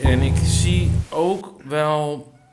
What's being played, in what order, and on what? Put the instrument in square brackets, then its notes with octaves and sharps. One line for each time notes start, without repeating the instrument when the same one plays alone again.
[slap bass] D1 E2 E3